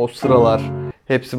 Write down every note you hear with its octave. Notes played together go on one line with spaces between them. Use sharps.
F#2 C#3 A3 F5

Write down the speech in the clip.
O sıralar hepsi